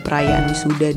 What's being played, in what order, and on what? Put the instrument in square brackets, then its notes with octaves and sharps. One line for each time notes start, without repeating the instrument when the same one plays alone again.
[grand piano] E5
[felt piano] D#3 [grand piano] F#5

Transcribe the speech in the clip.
perayaan wisuda